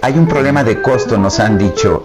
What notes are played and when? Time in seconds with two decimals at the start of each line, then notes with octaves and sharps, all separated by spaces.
0.15 E3
0.27 A4
0.38 G2
0.63 C5
0.75 G4
0.94 G#4
1.06 B3
1.18 A#5
1.33 E4
1.50 G4
1.64 C5
1.77 A4